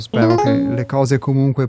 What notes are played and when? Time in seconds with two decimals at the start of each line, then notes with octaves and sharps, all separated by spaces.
0.14 A3
0.22 E4
0.30 F4
0.38 G#4
0.46 C#4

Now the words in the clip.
Spero che le cose comunque